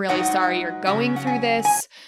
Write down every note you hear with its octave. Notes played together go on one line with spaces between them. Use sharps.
G#2 F#3 D#4 F#5
C#3 F#3 C#4
F#5
G#5
G#5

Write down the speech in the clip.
really sorry you're going through this